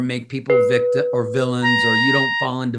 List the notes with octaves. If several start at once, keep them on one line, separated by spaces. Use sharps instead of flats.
B4
A#5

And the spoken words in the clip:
make people victim or villains or you don't fall into